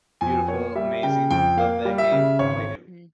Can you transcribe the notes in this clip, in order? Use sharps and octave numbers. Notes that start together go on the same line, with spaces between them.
F2 G#5
A#3 C#5
G3 E5
C#3 G5
F2 G5
A#3 F5
G3
E5
C#3
G#1 C#5